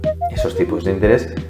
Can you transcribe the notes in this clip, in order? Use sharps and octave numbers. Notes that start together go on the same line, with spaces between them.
D#5
F5
D#5
A#4
F4
D#4
F4
G4
C5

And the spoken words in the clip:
esos tipos de interés